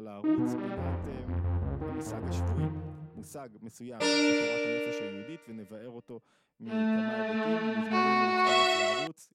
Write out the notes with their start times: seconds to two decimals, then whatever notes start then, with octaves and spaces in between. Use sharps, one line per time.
0.24 D#4
0.38 B2
0.58 G3
0.77 F2
1.02 D#1
1.27 F2
1.44 F2
1.62 C#2
1.81 D#3
2.06 A2
2.22 F2
2.57 D#3
4.00 D4 A#4
6.69 A3
7.92 F#4
8.45 E5